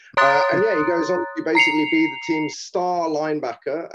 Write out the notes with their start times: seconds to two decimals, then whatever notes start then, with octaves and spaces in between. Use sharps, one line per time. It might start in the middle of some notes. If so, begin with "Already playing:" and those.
0.17 C#5 A#5 C6 D#6 F#6 A6
1.55 A#5 C7 C#7 F7